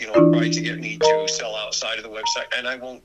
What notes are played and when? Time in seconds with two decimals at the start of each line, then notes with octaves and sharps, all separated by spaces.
0.14 E3 D4 E4 F4 D5
1.01 A#4 D#5 A#5
2.23 A#5